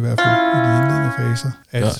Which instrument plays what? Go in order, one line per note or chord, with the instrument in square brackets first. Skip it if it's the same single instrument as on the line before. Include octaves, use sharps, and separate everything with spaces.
[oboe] C#4 [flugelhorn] E4 [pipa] F4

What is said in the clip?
i hvert fald i de indledende faser, at ja.